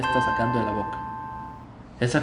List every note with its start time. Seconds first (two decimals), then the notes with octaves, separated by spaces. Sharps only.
0.03 A5 C6 G6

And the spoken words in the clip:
está sacando de la boca. Esa